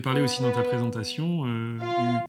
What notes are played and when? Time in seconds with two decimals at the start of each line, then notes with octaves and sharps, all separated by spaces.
0.13 B3 B4
0.41 B3 B4
1.82 F4 F5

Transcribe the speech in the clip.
parlé aussi dans ta présentation. Euh, tu